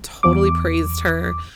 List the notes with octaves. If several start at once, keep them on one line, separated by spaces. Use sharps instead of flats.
E2 D6